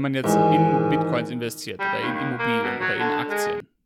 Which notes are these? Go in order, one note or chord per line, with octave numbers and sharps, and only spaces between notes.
A1 E2 G#2 D#3 G#5
G3
D#2
D#2
A#3
B2
F#3
D3
G#3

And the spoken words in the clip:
man jetzt in Bitcoins investiert oder in Immobilien oder in Aktien,